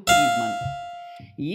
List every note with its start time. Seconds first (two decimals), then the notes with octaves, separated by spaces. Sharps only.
0.07 E5 F5